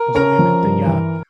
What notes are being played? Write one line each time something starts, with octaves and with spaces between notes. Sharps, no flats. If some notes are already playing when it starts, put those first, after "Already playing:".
Already playing: A#4
C#4 A#4 A#5
F3
G2
E3